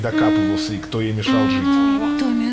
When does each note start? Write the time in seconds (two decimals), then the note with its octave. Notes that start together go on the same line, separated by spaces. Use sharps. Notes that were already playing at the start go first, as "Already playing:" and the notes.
0.13 D#4
1.26 C4
1.64 C#4
2.01 D4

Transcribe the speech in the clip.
докапывался и кто ей мешал жить. Томми